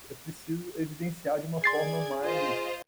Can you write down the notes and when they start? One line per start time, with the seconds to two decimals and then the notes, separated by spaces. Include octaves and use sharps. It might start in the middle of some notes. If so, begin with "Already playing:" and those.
1.64 G#4 D5 C6 G#6 A6 C7
2.22 F4 C5 D#5